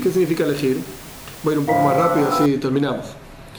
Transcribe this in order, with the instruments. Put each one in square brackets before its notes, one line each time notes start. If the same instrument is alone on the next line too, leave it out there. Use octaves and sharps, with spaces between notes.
[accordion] F2 A2 F3 [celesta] F5 B6
[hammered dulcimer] C4
[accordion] D4 [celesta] E6
[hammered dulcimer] A#2 B3 G5
[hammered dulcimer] E3 F4 B4 [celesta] E6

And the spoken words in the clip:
¿Qué significa elegir? Voy a ir un poco más rápido, así terminamos.